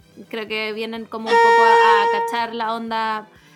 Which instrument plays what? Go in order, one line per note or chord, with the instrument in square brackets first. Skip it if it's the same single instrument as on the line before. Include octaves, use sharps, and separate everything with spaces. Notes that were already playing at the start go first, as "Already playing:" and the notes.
[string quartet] A#4